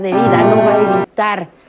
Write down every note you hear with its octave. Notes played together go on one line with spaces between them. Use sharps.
C3 G3
A#2
A3
G3